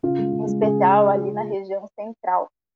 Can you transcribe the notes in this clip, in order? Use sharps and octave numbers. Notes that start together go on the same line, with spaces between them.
C#3 F4
G#3
C#3
G#3
C#3 G#4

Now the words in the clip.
em especial ali na região central.